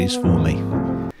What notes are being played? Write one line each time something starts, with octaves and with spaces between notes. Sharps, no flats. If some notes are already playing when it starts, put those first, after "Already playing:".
Already playing: B3
G#1 G#2 F3 A#3
C2 C3 F3 A3 C#4
C4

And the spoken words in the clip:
is for me,